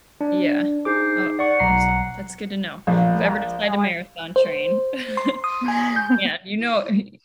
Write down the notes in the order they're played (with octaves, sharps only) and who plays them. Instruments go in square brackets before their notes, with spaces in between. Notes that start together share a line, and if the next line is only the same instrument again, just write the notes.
[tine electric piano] D4
[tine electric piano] D#4 G#4 D6 [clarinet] C5
[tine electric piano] D5 C#6 [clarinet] F#5
[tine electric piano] B1 A#5 C7
[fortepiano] A#1
[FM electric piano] C5
C6
D#6
G#5
G6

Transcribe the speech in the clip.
Yeah. Oh, awesome. That's good to know. If yeah, ever decide to marathon train, yeah, you know,